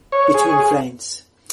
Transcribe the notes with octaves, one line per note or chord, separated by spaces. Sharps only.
C#5
G#4